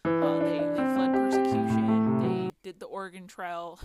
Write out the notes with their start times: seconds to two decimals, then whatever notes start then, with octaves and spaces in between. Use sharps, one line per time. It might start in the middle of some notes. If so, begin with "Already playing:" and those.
0.05 E3
0.22 D4
0.41 D4
0.59 D4
0.78 C4
0.96 C4
1.14 G4
1.33 G4
1.51 A2
1.70 A2
1.88 A3
2.06 C3
2.24 F#3